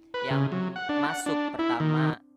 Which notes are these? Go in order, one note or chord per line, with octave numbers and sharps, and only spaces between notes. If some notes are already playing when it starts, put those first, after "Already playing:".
B4
C#3
F#3
F#5
D4
F#5
D4
E4
D#3